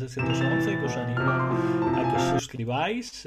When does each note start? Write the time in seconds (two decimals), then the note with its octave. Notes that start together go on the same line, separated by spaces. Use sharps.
0.19 C3 E3 E7
0.30 F7
0.41 A6
0.51 A2 E3
0.84 B2
1.17 C3 F3 F6
1.28 D6
1.39 C6
1.50 A2 F3
1.82 C3 F3 A5
1.93 A5
2.04 G#5
2.15 C3 F3 F5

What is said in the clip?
611, que os animo a que os suscribáis.